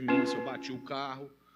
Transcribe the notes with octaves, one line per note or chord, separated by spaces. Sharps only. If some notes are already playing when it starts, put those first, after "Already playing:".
C#4 F4 B4